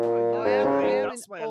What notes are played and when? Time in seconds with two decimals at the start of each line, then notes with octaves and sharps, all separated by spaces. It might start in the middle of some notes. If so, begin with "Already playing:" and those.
Already playing: A#2
0.45 G#2
0.65 C#3
0.83 G#2